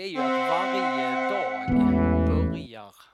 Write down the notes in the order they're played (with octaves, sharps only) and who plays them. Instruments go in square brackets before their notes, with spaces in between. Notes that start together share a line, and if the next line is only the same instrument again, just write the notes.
[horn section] C4 [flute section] E5 F#5
[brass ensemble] A1 E3 [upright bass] E2 G#3